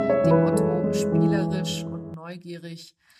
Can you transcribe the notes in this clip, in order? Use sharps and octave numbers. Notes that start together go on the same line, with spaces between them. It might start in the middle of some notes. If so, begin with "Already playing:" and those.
Already playing: C3 G#3 E5
C#5
E3
B4
G#3 A4
G#3
E3